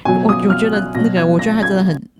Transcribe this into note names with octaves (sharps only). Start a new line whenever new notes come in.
B2 F#3 G#5
D#6
F6
F#6
B2 F#3 A#6
G#6
A#6
G#6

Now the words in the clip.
我我觉得那个，我觉得他真的很。